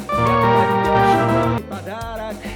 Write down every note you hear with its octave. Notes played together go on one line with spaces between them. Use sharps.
D5
A#2
C#5
G3 A#4
G3
A#2 G4
E4
A#2
E4